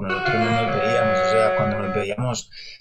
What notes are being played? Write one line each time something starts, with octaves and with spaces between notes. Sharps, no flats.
F#4
F4
A#3
F#3
F#3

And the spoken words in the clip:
Nosotros no nos veíamos, o sea, cuando nos veíamos